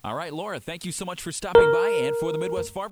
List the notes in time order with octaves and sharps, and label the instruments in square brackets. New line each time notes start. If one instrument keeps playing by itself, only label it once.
[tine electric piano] A#4